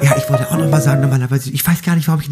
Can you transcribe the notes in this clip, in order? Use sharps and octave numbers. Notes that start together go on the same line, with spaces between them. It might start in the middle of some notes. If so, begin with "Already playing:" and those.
Already playing: C#5
D#5
D#5
A2 E3 B3 C#5
D#5
E5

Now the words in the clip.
Ja, ich wollte auch noch mal sagen, normalerweise, ich weiß gar nicht, warum ich in